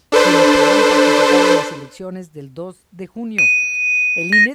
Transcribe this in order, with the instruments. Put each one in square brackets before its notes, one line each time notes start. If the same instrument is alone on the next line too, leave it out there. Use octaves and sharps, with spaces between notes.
[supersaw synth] D4 A4 B4 C5
[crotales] D#7
A#6